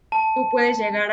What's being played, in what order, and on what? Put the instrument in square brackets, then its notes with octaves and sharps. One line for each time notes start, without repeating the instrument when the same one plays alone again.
[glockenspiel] A5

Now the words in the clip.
tú puedes llegar